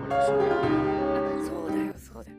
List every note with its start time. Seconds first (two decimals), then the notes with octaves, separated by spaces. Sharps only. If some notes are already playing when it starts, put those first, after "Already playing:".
Already playing: C#2
0.10 C#5 F5
0.27 C#3 G#4
0.40 G4
0.51 F4
0.63 C#2 D#4 G4
0.98 C#4
1.33 G#2
1.67 G3 D#4 G4